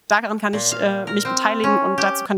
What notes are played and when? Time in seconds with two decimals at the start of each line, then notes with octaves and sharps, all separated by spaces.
0.53 A#2
0.71 F5
1.07 A#4
1.25 C4
1.64 C#4
1.98 G4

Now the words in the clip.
daran kann ich äh, mich beteiligen und dazu kann